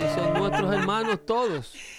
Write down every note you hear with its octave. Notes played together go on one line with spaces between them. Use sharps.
D3 D#5
E5
D#5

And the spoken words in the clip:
y son nuestros hermanos todos.